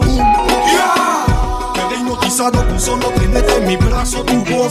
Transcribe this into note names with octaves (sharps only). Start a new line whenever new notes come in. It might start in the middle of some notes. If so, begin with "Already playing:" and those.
D#4 F#4 A#4 G#5
A#5
G#5
D#5
F#5
D#4 F#4 A#4 D#5
D#4 F#4 A#4
D#4 F#4 A#4 D#5
C#5
C#5
D#4 G#4 D#5
C#5